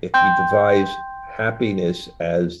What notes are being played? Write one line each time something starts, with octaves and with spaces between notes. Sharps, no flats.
G5 C6 G6